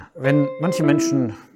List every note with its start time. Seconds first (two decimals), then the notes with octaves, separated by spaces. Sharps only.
0.25 C5
0.63 C5
0.84 E4